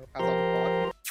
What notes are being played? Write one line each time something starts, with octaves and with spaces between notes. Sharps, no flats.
F3 G4 A#4 C5 A#5 C6